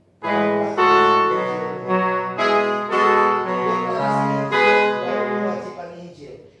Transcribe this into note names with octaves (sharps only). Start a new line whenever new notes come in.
A2 E3 G#3 G#4 B4
A2 G#3 F#4 A4
B2 F#3
B2 F#3
B2 G#3 E4 G#4
B2 G#3 F#4 A4
B2 F#3
C#3 G#3
B2 G#3 G#4 B4
B2 G#3